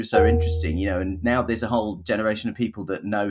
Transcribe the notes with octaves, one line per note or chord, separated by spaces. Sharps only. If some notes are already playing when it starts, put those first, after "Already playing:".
E2 A#4 F#5 G5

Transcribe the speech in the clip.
is so interesting you know and now there's a whole generation of people that know